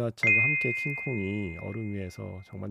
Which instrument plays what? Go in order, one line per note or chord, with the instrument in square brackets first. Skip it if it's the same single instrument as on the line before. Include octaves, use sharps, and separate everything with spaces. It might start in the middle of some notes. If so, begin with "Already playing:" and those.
[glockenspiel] C7 D#7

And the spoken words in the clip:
와츠하고 함께 킹콩이 얼음 위에서 정말